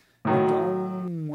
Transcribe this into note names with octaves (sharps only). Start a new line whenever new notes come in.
A2 D#3 F#3